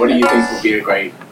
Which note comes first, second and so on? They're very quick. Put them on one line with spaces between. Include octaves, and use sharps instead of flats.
C#4 B3 D4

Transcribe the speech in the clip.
What do you think would be a great